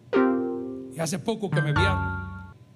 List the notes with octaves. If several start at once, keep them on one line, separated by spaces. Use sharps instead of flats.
C4 F4 G4 A#4
D3 G6
C#2 F#2 A5 C#6 F6